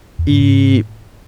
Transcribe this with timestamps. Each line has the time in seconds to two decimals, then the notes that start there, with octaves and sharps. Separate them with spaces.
0.19 E2
0.30 G#2
0.41 G#2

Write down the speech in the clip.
Y